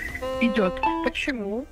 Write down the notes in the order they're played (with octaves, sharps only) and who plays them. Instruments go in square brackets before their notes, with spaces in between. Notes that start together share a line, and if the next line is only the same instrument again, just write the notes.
[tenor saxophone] C4
[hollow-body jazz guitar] E4 A5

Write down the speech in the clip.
идет. Почему?